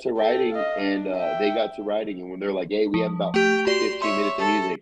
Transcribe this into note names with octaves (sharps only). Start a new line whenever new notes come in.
A4 G5
D#5 F5
D4
E5 G5
F3
A3 G4 G5
F#4 G4 D5 C6
C#5 E5 C6
G4 A4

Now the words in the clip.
to writing, and uh, they got to writing. And when they're like, hey, we have about 15 minutes of music,